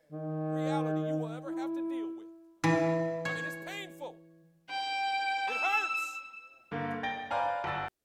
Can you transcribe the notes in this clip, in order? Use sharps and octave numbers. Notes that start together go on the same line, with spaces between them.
D#3
E4
E3
C#5
G5
E6
G2 D3 A#3
G5 A6 A#6 D7 G7
B4 C5 D5 F5 G#5 A#5
G1 F#5 E6 A6